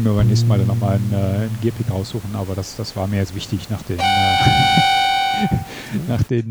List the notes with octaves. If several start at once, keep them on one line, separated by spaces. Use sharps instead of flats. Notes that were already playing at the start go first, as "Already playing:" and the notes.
A#2 A#3
F#5 G5